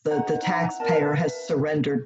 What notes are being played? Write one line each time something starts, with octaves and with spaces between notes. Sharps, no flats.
C5 D#5 F#5 A#5
D#4 E4 F#5 A#5
A#4 D5 D#5 A5
B4 E5 F5 A5